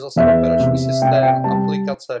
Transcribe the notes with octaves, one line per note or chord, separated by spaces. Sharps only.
E2 E5
C3
C3 G5
E5
G5
G3 A5